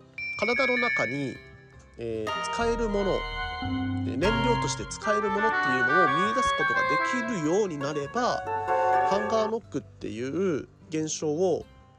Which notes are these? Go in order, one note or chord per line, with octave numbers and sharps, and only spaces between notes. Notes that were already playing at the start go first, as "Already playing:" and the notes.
D7
C#7
G#6
A6
A#4 D#5
D#1
F#5 C6
G2 C4
G#1 C3 A#4 C#5 C6
G4
A4
D4
F#4
F#5
G4
C#5
C#5
G5
C5
E4
C#5
F#5
A4
F#4 A4 C5 C#5
G4 C#5